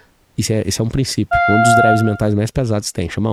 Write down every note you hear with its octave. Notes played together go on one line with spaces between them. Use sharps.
F5